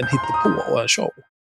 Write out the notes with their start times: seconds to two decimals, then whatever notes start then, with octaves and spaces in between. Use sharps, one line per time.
0.02 G6
0.13 C6
0.24 A#5
0.34 D#6
0.45 G6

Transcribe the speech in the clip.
en hittepå och en show.